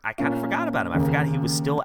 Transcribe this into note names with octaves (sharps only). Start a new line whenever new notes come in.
A#2 A#3 C#4 F4
D#2 C#3 A#3